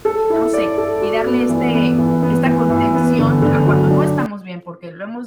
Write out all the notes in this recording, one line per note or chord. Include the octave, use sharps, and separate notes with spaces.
A4
E4
D5
A4
F#4
B3
E3
B3
E3
B3
E3
E3
B3
D3
D3
F#3
D4